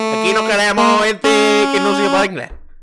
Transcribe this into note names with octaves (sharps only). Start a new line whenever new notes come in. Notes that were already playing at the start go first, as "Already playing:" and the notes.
Already playing: A3
A#3
C#4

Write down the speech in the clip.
Aquí no queremos gente que no sepa inglés.